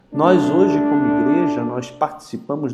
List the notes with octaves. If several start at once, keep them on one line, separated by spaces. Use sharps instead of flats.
A3 D4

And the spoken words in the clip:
Nós hoje, como igreja, nós participamos